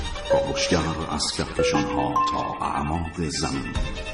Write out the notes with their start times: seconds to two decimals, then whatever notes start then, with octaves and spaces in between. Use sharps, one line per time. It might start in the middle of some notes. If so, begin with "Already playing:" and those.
0.30 C#5
1.59 B4
1.75 D4
2.16 C6